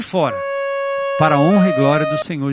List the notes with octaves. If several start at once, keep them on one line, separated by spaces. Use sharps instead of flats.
C#5
D#5
D#5